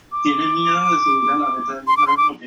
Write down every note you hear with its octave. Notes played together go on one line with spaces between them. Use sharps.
D6
C6
D6
C6
D6